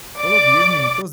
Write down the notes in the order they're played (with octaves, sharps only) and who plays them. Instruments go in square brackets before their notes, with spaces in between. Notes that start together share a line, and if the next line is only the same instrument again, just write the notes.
[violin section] D5 D6